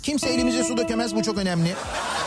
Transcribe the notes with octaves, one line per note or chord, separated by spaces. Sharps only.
E4